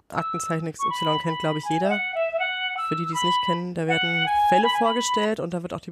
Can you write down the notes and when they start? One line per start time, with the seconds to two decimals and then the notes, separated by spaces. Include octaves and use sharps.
0.15 E6
0.79 C#6
0.90 B5
1.27 B5
1.65 G#5
1.83 E5
1.89 F#5
2.14 E5
2.33 E5
2.39 F#5
2.77 E6
3.14 B5
3.88 F#5
4.26 G#5
4.64 B5
4.73 G#5
4.84 B5